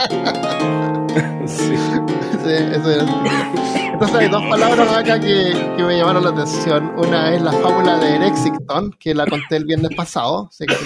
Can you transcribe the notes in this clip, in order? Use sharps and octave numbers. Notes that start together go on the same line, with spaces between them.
C#3 F3 A#3 F5
F5
D#5
C#5
D#3 A3 C5
D#3 A#3 A#4
D#3 F#3 A#3 A4
C#3 F3 A#3 F#4
D#3 A#3 D#4
C4
C#3 A3 C#4
C3 F#3 A3 C4
D#3 F#3 A#3 C#4
C#3 F3 A#3 D#4
A#4
A#4
D#3 A#3
A#4
C3 F3 A3 D#5
D#3 A3
C3 F3 A3 C5
C#3 F3 A#3 C5
C3 F3 A3 A4
F#4
D#4
D#3 A3 C#4